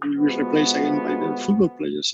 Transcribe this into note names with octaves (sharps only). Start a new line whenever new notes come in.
D2 F3 G#3 B3 F#4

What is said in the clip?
will be replaced again by the football players